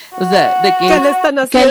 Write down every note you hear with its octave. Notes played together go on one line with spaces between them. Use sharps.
F#4